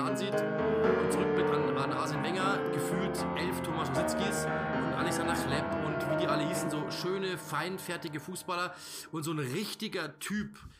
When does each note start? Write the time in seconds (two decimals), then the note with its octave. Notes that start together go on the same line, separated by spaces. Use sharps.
0.07 C3 G#3
0.32 D#3 G#3
0.58 E2 A3
0.84 F#2 A#3
1.10 D3
1.36 G1
1.62 C3
1.88 D#3
2.14 C#2
2.40 D3 C4
2.66 F3
2.92 D2
3.18 F2
3.44 C3
3.70 F#1
3.95 D#2 D#4
4.21 D#3
4.47 F1
4.73 C3
4.99 E3
5.25 E2
5.51 G2 E4
5.70 E4
5.76 D#3
5.90 F4
6.02 G1
6.09 D#4
6.28 G2 E4
6.55 D#3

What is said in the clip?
mhm. ansieht äh, und zurückblickt an, an Arsene Wenger, gefühlt elf Thomas Rositzkis und Alexander Chlepp und wie die alle hießen, so schöne, feinfertige Fußballer und so ein richtiger Typ,